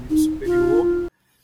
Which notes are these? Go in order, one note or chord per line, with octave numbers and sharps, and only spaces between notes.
D#4
F4